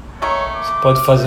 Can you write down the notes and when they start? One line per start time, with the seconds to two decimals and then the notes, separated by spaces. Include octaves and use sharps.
0.22 D#3 A3 C#5
0.55 D6